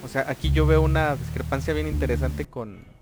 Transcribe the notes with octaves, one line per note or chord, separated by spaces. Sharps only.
C#2
D#1
D2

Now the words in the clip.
O sea, aquí yo veo una discrepancia bien interesante con,